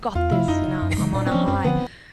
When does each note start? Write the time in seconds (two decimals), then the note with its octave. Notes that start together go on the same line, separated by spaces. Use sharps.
0.15 E2 F4
0.31 C3 F3 A3 E4
0.48 F#2 D#4
0.64 C#3 F#3
0.82 F#2
0.98 C#3 E3 G#3
1.14 A#2 D4
1.26 C4
1.31 F3 G#3 B3 C#4
1.47 F#2 C4
1.64 D3 F3 B3